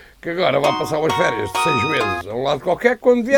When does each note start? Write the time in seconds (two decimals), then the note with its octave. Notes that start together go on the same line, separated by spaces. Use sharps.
0.64 D#4 F#4 C6
1.09 F#4 A#4 C#6
1.55 F#4 A#4 D#6
2.00 F4 G#4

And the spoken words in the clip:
que agora vai passar umas férias de seis meses a um lado qualquer, quando vier...